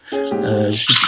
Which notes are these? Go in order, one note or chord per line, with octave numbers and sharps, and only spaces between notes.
C#4 G#4
G#2 G4
A3